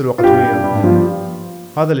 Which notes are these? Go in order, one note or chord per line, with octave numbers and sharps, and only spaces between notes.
F4
G2 G4
G2
G2
F3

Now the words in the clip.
الوقت وياه. هذا اللي